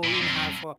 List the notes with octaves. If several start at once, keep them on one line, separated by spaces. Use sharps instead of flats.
A#2
D3
F2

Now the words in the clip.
این حرفا.